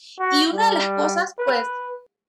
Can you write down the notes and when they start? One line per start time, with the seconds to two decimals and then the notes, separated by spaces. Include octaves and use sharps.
0.19 F#4
0.53 G3
1.39 B4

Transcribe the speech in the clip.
Y una de las cosas pues